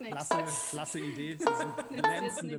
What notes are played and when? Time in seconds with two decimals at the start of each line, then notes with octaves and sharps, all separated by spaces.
0.31 E4
1.47 A#4
2.04 A4